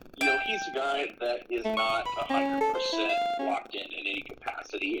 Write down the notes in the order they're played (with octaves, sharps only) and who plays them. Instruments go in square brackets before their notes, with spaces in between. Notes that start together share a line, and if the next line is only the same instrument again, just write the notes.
[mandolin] G5
[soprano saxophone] A3
C#6
B5
C#4
A4
C5
E4
F5
C#4